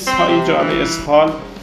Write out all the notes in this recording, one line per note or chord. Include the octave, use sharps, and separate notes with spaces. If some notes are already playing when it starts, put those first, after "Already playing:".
C4
C3
E3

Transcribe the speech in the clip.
ایجاد اسهال